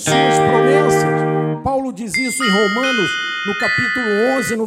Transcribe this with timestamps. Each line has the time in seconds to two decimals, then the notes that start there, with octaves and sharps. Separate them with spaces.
0.07 D#3 A#3 G4
2.14 C7
2.40 D#6 F6 A#6 C7 F#7
2.83 F#6 D#7 G7
3.60 A6 B6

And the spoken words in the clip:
suas promessas. Paulo diz isso em Romanos, no capítulo 11, no